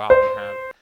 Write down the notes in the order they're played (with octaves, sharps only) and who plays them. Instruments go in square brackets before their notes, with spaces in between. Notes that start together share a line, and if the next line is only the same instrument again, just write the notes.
[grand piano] C5